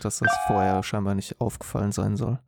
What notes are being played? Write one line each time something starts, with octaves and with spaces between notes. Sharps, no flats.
F5 F#5 G#5 D6 G6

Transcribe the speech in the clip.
dass das vorher scheinbar nicht aufgefallen sein soll.